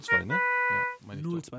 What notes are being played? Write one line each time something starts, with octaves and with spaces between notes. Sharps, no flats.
A#4
B4